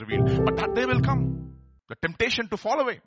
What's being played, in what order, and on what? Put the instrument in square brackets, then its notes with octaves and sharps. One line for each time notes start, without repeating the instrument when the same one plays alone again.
[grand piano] C2 C3 E3 G3 G4
A4
G4
C2 C3 E3 G3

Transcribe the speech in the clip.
revealed. But that day will come. The temptation to fall away.